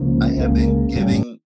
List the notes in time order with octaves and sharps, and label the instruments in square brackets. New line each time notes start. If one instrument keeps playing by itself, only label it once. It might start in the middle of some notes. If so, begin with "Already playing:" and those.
Already playing: [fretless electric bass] C#2 C#3 F3 A#3
C#2 C#3 F3 A#3
A2 G3 C#4